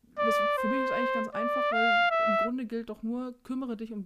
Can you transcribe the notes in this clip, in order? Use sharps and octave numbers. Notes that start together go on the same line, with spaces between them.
D5
C5
D5
F5
E5